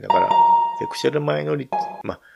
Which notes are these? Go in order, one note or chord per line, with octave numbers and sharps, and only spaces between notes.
A#5
A#5
G#5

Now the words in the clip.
だから、セクシャルマイノリティ、まあ、